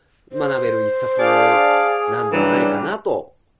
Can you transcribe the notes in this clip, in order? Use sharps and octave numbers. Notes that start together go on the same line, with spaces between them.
C5
D4 G#4 D5 F5
C#3 E3 F#3 G3 D4